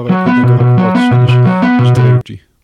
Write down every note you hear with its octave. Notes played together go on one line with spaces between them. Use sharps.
F#3
B3
B2
B2
F#3
B3
B2
B2
F#3
B3
B2
B2